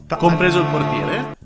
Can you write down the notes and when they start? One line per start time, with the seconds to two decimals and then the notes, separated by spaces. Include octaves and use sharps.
0.15 D3 F3 A3